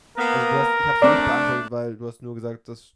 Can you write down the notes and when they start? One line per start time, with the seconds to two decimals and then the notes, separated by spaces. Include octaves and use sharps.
0.18 A#3 B3 A#4
1.02 A3 C4 D4 D5